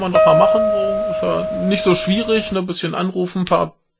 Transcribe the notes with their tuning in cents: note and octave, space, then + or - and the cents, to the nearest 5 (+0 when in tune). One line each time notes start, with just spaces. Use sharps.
D#5 +25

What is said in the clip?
man doch mal machen, so, ist ja nicht so schwierig, ne, bisschen anrufen, paar